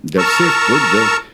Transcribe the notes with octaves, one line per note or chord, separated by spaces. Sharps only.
A#4 A5 A#5 C#6 E6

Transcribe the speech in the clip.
для всех, вплоть до